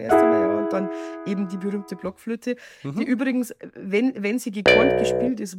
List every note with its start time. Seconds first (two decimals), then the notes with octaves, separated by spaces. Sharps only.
0.09 E4 G#4 E5 F#5
4.66 B1 D5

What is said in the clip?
erst einmal, ja, und dann eben die berühmte Blockflöte, Mhm. die übrigens, wenn, wenn sie gekonnt gespielt ist,